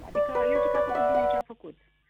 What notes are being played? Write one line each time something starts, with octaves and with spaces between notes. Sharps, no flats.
D5
B4
C#5
D5
F#5
E5
F#5